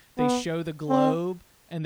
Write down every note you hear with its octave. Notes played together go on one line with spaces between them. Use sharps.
B3
C4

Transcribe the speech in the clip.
they show the globe and